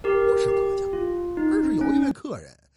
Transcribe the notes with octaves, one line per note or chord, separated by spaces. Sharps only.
G4 A#4
G4
F4
D#4
C#4